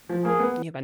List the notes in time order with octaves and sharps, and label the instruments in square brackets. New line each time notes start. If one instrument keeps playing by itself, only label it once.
[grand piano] F3
[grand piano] A#3 [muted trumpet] G#4
[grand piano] B3